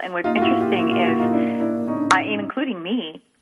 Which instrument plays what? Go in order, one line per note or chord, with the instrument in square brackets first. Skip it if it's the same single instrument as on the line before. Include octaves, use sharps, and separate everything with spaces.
[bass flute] A#3 [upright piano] D#4 F4
[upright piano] F4
E4 F#4
F4 G4
E4 F#4
F4 G4
E4 F#4
D#4 F4
D4 E4
D4 E4
[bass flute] B3 [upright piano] C#4 D#4
[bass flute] D4